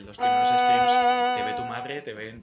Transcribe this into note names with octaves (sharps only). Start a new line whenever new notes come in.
B3 F#5